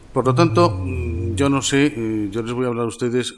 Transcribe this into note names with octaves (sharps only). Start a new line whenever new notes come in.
B2
A2
F#2
E2
F#2